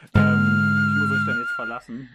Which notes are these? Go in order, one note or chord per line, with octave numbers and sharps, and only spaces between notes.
G#2 D3 G#3 F6